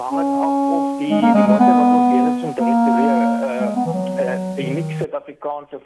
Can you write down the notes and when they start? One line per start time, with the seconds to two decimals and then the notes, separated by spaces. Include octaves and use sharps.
0.10 C#4
1.10 G#3
1.22 A#3
1.35 G#3
1.47 G#3
1.60 B3
2.60 A#3
3.60 G#3
3.76 B3
3.86 E3
3.93 F#3
4.60 D#3